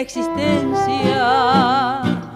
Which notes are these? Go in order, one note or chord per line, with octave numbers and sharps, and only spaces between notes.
E4
E4
G4
G#4
A#4